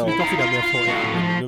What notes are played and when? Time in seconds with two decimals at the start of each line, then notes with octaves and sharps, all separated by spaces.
0.08 E4
0.20 D#4 F5
0.39 F4
0.62 F5
0.87 A2 F#4
1.13 F3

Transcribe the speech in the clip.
natürlich doch wieder mehr VR-Anwendungen. Ne?